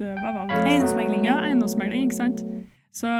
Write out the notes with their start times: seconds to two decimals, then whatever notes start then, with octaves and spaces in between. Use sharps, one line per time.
0.17 G5
0.49 F2 C#5 F5 B5
0.79 F#3 A3 B3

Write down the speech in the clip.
eh, Hva var det du Eiendomsmegling. Ja, eiendomsmegling, ikke sant? Så